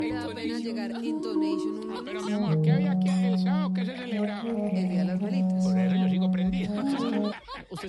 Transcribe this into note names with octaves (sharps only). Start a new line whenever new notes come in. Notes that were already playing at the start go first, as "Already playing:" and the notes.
Already playing: D#4
A#3
D#4
F#4
D#4
F#4
G#3
D#3
F#3
G#3
A#3
G#3
F#3
F#3
F#3
G#3
F#3
F#3
G#3
C#4
A#3
G#3